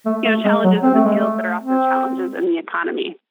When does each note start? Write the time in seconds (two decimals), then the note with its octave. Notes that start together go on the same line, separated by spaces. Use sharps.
0.06 A3
0.25 A3
0.45 G#3
0.64 F#3
0.83 C4
0.94 A3
1.05 G#3
1.16 A3
1.61 C4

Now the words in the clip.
you know challenges in the field that are also challenges in the economy.